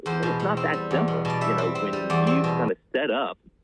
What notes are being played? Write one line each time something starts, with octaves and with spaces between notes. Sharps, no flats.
E2 C5
B2
B2
C4
G3
E2
B2
B2 D5
G3 E5
C4
C4
G3
E2 D5
C4
B2